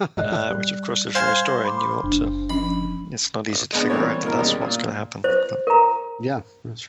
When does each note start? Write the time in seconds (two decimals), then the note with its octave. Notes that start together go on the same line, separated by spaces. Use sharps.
0.17 G#2 D5 D#5 F#6
0.50 G3
1.15 C5 F5 G#5 G#6 E7
1.64 B5 C6 D6
2.04 F#1 D4
2.50 F3 C#4 B5
3.73 G#3 B3 D4
3.90 E3 G3 A#3 C4 G4 C#5
4.23 D#2 B2 A#4
4.38 D#3 G3 G#3 C#4
4.61 A#2
5.24 C5
5.67 A#4 A#5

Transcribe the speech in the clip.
moved. uh, which, of course, if you're a historian, you ought to. It's not easy to figure out that that's what's going to happen. But. Yeah, that's